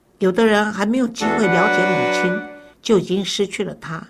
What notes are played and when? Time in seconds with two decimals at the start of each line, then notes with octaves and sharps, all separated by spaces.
1.21 E2 D4 F#4 A4
1.42 F#3 D4 B4 F#5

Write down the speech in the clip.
有的人还没有机会了解母亲，就已经失去了她；